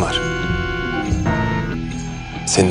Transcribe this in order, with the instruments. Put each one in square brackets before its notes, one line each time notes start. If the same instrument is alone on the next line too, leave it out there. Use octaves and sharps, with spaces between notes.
[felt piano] E3 [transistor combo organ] F4 F#4
[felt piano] G#2 G5
[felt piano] C#2 A3 [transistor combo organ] A2 A#4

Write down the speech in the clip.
var. Senin